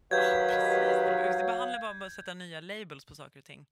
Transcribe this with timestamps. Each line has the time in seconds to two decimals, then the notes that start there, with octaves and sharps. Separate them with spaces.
0.11 D#3 F#3 G4 B4 F5 G6 G#6